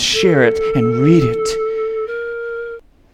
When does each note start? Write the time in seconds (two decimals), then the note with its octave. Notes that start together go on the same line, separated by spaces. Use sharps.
0.13 A4
2.06 A#4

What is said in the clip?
share it and read it